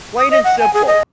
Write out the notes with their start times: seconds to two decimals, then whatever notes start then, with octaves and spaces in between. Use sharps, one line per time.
0.18 D#6
0.30 D#5
0.44 F#5
0.59 G#5
0.74 G#4
0.87 D#5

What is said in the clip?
Plain and simple.